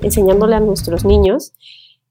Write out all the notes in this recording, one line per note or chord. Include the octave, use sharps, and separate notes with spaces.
D#2
D4
F#3
E3
A1
G#1
D2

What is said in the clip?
enseñándole a nuestros niños